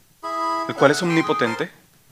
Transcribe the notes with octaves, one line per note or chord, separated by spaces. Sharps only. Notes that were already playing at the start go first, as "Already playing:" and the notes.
E4 G#4 B5
A4 F#5
G5 C6
G#4
A#4 C5 A5 C6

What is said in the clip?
el cual es omnipotente